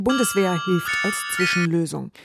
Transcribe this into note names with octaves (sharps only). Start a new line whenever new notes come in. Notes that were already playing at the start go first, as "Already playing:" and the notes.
D6 F6 G#6 F#7
D#6 F#6 A6 C#7 F7
F6 A#6 B6 D#7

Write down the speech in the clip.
Bundeswehr hilft als Zwischenlösung.